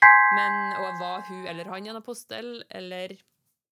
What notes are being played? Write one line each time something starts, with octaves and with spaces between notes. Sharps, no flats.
G#5 C6 G6 G#6 B6 C7